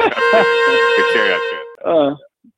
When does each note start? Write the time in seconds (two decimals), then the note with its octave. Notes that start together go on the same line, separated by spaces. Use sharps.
0.16 A#4 C5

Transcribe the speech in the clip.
I'm kidding. But carry on, Ken. Uh,